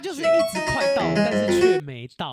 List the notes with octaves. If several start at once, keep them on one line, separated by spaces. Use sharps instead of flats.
E5
C#6
D#4
D#4
C#4
E2
G#3
G#2
F2
F#4